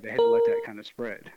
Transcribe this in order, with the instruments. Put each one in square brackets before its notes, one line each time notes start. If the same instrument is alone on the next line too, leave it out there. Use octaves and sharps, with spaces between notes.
[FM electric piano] A#4